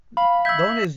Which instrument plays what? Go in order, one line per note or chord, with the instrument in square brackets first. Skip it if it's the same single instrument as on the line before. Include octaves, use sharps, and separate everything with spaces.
[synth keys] F5 [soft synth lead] B5
[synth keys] E5 G6 G#6 [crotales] E6 B6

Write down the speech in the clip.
don't just